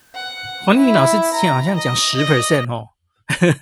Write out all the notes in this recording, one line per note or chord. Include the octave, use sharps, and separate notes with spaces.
F#5
E4
A#5
D#5
D5 D#5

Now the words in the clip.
黄立明老师之前好像讲十 percent 哦，